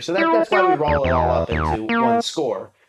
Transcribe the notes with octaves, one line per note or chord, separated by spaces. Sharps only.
E4
F#4
D#2
E2
D#2
A#3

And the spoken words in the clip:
So that, that's why we roll it all up into one score.